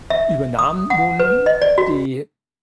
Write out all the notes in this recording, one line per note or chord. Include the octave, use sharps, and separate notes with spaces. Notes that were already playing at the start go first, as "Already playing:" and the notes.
E5
D#6
F#5
B4
D#5
D5
F#4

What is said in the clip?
übernahm nun die